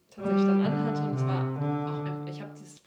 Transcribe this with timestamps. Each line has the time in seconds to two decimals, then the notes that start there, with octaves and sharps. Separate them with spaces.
0.21 G3
0.68 D3
1.14 C3
1.60 D3